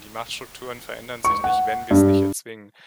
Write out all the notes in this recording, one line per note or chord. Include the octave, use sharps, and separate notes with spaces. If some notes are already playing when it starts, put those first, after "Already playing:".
C#6
F#5
G2